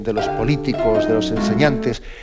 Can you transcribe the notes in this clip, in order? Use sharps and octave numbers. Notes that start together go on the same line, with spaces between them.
D3 G4 F5
F4 E5
F#2 D#4 D#5
B2 F#3 G#3 A3 F4
A3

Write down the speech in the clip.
de los políticos, de los enseñantes,